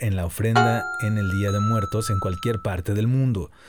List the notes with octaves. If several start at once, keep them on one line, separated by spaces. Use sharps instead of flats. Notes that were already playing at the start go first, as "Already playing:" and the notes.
F4 F#4 G#4 F6
E6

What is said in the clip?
en la ofrenda en el Día de Muertos en cualquier parte del mundo.